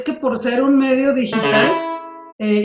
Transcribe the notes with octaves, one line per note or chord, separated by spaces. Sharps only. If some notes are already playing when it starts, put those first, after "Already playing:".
A3
C#3
C#3
E4